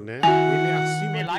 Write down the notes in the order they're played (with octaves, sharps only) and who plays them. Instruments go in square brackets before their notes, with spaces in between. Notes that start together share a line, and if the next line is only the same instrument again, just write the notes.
[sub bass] D#3 [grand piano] E4 F#4 [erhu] F#5 [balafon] G#5